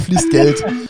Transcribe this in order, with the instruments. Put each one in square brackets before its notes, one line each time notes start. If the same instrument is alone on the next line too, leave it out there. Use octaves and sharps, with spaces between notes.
[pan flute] E4
A4
B3